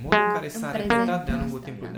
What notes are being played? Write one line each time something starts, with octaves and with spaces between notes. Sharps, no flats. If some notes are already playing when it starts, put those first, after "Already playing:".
F3
G#3
G#3
A#3
A#3
A#3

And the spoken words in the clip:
modul în care s-a în repetat de-a lungul timpului, da.